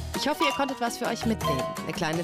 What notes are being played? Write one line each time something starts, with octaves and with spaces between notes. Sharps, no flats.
B5 D6 F7
E5 C6